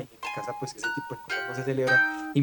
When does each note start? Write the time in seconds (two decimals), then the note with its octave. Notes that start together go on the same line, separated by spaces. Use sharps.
0.23 G#5 A5 C6
0.83 A#5 F#6
1.30 F4 G4 F#5
1.87 D#4 G5 E6 G6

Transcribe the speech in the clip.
y en mi casa pues ese tipo de cosas no se celebran. Y